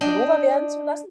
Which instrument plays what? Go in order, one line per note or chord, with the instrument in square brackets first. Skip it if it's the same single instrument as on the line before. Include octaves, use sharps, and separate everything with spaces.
[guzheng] D4 D#5 G5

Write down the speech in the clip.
Pullover werden zu lassen.